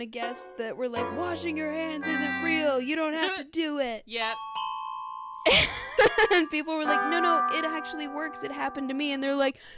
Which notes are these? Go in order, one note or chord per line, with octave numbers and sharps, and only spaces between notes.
F#4 C5
F#2 D3 F4 B4 C#5
F#2 C4 G4
A5 C#6
A5 B5 C6 G7
D7
D6 G#6 A#6 F7
B3 G4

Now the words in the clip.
to guess, that were like washing your hands isn't real. You don't have to do it. Yep. and people were like, "No, no, it actually works. It happened to me." And they're like,